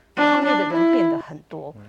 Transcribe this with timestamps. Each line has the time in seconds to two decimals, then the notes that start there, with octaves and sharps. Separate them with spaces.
0.17 D4
0.45 D4
0.73 E4